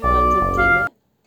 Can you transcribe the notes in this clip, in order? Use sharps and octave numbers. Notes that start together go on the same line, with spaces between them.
B1 D5
F#1
F5